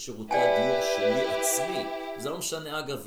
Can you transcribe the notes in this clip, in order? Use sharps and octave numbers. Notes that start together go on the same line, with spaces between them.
E4 G4 B4 D5 G5 G#5